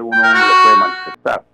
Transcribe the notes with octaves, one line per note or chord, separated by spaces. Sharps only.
G5
A#4
F#4